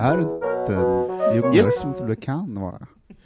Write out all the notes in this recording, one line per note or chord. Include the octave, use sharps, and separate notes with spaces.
E2 B4
B2 F#3 A#4
B2
F#3
D#5
A#2 C#5
B4
F#3